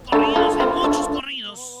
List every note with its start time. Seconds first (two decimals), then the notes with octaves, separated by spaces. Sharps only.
0.12 A3 D4
0.36 F4 A4
0.60 C4 F4
0.84 A3 D4